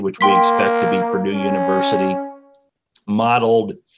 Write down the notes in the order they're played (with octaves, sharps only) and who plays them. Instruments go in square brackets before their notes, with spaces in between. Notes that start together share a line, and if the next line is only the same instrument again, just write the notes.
[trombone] A#3 [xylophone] G5 C6 B6
[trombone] C#4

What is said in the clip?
which we expect to be Purdue University, modeled